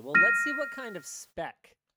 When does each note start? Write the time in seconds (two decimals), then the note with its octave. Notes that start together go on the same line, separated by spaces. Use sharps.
0.15 F6 A#6 D#7